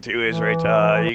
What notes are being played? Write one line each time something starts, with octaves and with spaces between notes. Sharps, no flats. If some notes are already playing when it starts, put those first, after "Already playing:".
E3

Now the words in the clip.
too is right. Uh, you